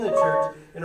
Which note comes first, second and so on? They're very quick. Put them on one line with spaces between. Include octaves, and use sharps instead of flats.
D#5 C#5 C#6 A5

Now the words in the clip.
the church in